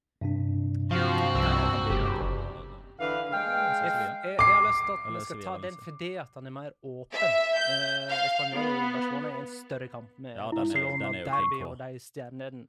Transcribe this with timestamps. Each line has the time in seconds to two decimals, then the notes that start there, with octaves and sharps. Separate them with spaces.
0.21 G2 C3 D4
0.91 F3 C4 F#4 F5
1.35 C2 E6
1.90 F#1 G4
3.00 D3 E3 B4 F5
3.32 G#3 F5 G5
4.39 D6 C7
7.12 E5
7.58 G6
8.09 F5
8.56 B3
10.52 E4
10.76 C7
11.33 C#6